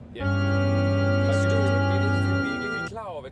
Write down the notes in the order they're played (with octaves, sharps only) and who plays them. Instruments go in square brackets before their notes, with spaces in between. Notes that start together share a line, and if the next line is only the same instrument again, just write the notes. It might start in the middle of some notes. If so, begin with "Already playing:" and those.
[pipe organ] E2 G4 F6 [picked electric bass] G2 [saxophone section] C#4